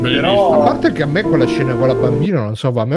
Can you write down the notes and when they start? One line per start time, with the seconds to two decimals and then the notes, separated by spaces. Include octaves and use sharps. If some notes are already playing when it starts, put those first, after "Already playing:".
Already playing: E3 G3 A#3 E4 F4
0.11 F4
0.30 G4
0.49 A#2 A3 C4 F4
1.24 E3 A#3 D4 E4
1.42 F4
1.61 F4
1.80 G4
1.99 D3 G3 A#3 D4 A4